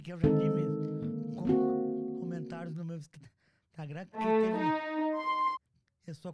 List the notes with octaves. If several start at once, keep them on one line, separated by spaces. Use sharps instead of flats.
D3 D#3 G#3 C4 D#4 A4
A#3
A#3 C4 F#4
A3
D#4
C6